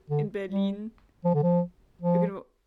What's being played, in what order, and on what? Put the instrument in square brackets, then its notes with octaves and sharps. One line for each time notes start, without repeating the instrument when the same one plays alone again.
[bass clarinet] D3
G3
F3
D3
F3
F3